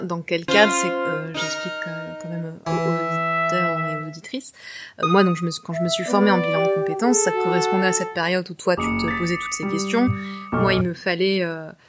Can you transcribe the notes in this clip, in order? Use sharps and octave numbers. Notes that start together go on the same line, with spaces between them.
C#4 F4 C5
D#4 A#4
E3 E5
D#6
E5
B3 D5
G4
G#4 A4
F#4
F#1 D6 D#6 C#7
A6 B6
G3
B1 A4 C#6 D6 F6